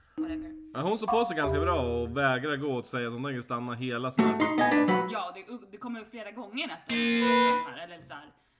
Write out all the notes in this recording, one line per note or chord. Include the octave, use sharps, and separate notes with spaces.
D#4
F5 F#5 B5 C#6 D6
E2 G4 E5 B5
A3 F#4
D#4 C6
B3 D#5 G#5
D4 B4
F#3 B4 F#5 B5
A#3 C4 F4
B4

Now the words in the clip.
whatever. Ja, hon står på sig ganska bra och vägrar gå och säga att hon tänker stanna hela sin arbetstid. Ja, det, det kommer flera gånger att de bråkar om det här, eller så här